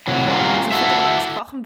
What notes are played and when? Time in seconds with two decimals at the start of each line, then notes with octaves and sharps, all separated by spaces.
0.07 A2 C3 F#3
0.28 F#3 G3 A#3 C#4 F4
0.72 E4 F#4 A4 E5